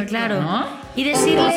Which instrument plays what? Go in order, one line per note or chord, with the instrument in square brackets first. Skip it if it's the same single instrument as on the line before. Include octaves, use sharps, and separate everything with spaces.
[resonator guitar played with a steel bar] C#4
[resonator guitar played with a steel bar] A2 F3 A4 [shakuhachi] G4
[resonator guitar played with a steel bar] F#2 A#2 E4